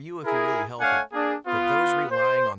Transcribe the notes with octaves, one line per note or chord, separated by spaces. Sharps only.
E4 G#4 A#4
A3 D4 C#5 F5 F#5 G#5
A#3 D4 G#4
B3 F4
C5